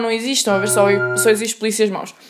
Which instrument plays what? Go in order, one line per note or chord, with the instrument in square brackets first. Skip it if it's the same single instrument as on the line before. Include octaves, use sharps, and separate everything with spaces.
[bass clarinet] B2 [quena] F6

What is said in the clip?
não existe. Estão a ver, só, só existe polícias maus.